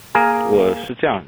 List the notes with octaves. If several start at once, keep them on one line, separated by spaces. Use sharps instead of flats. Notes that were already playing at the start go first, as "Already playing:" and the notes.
A#3 G#4 A#4 G#5